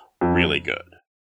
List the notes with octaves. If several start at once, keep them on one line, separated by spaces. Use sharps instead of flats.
F2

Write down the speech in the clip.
really good.